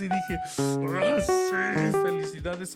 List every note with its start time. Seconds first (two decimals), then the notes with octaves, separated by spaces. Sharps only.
0.11 F#5
0.58 C#3
1.02 D5
1.29 F#4
1.75 D#3
1.94 G4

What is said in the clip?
y dije, ah, sí, felicidades